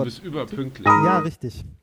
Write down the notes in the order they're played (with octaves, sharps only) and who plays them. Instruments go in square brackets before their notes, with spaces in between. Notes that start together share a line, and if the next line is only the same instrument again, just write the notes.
[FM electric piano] G#2 A#4 [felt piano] B5 D#6 A#6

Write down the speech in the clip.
Du bist überpünktlich. Ja, richtig.